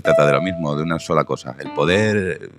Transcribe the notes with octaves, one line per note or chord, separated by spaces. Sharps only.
E5
D4